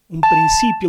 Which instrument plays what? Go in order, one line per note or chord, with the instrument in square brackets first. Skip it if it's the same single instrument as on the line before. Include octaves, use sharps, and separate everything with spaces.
[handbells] A5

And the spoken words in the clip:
un principio,